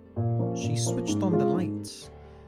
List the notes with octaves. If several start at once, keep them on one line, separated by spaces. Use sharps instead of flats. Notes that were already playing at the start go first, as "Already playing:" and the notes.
A#2
F3 A#3 C#4
A#2
F3 A#3 C#4
G#2
G#3 C#4 F4
G#2